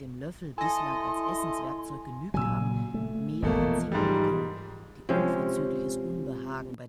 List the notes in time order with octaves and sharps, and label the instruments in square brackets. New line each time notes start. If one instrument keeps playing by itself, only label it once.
[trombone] E4 [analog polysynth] A4 D#5 [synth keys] G#5 [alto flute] C6
[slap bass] A#2 C#3 F#3 [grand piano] G#5 E6
[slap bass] A3
[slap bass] G#1 E2 [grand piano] B2 A3 A#3
[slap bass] E3 F3
[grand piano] G#2 G3
[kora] C3 F3 G#3 C#4